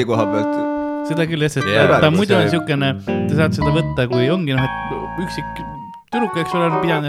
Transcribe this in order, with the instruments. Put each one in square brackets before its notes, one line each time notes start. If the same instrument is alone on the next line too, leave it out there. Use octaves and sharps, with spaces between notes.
[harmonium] D4
[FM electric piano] D3 D6 G6 B6
D#4 F5
G2
G2 A#2 F3 G3
D2 D#4 B5
F#3 E4
[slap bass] A1 [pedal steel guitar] G5 G#5 C#6 [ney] A#5
[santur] F#5 A5 [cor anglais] G#5
[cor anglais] F#4
[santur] E5 B5 C6
[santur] F#3 G3 F#5 [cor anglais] D#4
[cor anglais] A4